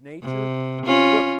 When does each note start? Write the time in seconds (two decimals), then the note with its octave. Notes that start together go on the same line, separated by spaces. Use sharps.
0.22 C3
0.86 C#4 F4